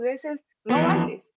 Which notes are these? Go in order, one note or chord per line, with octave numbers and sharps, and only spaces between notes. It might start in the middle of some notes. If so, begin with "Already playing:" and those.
F2 E3 B3